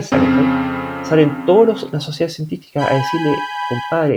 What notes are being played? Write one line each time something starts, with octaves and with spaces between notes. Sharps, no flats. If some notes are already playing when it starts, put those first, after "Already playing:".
F2 C#3 C4
G#5 B5 G6